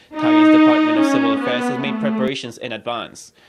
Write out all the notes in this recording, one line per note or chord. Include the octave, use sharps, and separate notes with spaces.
D#4
C#4
B3
A3